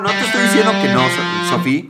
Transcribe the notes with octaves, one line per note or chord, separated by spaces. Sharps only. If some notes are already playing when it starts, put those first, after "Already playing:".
G3
A3
G3
F3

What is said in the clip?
no te estoy diciendo que no, Sofía.